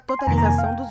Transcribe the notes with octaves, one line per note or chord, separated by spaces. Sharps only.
C6
G#5
F2 C3 D#3 A#3 A#5
A#5
G#5
F5
G5